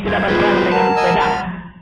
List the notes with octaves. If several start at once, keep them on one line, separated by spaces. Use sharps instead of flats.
F#2 F4 C5 G#6
B3 D#4 F4 G4 G#4 B4 C5
A#4 F#5 A5
D#5 G#5 E6
B5 F6